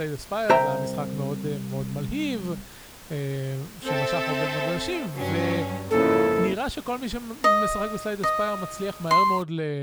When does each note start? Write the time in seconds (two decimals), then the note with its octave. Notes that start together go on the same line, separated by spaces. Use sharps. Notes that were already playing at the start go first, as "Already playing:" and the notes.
0.49 C2 C5 E5 G5 A#5
3.84 C4 A4 E5
5.15 G2 F#3 C#4
5.91 F2 G#2 C#3 A#3 E4 A4
7.44 D#5
8.23 D#5
9.11 C6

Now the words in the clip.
the Spire, זה היה משחק מאוד מאוד מלהיב, אה, שמשך הרבה מאוד אנשים, ונראה שכל מי שמשחק ב Slay the Spire מצליח מהר מאוד ל-